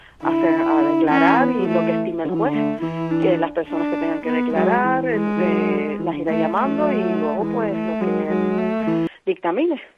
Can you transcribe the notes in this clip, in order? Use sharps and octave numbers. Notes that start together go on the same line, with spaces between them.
D3 E4
D3
D3
E3 C#4
B3
F#3
E3 A3
D3
F#3
E3
D3
A3
E3 E4
D4
D4
B3
F#3 G#3
E3
G#3
E3
F#3
E3
D3
E3 A3
A3
F#3
E3
F#3
F#3
E3 G#3
A3
F#3 G#3
F#3 G#3
A3
E3